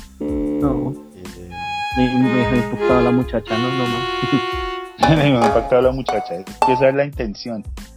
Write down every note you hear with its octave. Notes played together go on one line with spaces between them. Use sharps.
D2
G#5
G#3 D#4
F4 G#4
F4 F#4
B4 D5 G#5
C#3 E3 G#4
F#5
A5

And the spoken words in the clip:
No, Eh, mi hijo imputado a la muchacha, no, no más. Me ha impactado la muchacha. Es que esa es la intención.